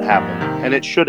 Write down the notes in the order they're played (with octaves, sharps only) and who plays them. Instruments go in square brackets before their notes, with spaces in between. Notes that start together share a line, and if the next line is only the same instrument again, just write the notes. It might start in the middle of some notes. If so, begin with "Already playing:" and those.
Already playing: [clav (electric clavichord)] G3 A#3 D#4
[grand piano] F2 G#2
C3 D#3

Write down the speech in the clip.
happen, and it should